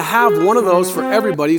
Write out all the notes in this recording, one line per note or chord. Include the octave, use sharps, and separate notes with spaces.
G#4
F#3
C4